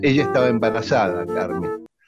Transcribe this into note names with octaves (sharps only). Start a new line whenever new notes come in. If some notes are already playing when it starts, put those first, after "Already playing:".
Already playing: G2
F3 G4
A#3 A4
E4 A4
G2
F3 A4
A#3 A4
E4 G4
A4